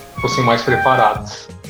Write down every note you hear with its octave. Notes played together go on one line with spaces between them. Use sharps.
C#6
G5